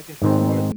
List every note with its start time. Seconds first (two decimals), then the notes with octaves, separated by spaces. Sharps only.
0.22 G#2 D#3 G#3 C4